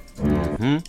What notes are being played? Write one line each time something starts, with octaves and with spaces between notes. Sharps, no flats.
D2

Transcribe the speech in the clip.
Mm-hmm.